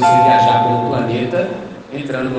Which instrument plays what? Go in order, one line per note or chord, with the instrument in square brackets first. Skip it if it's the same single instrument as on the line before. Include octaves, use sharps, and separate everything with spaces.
[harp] F5 A5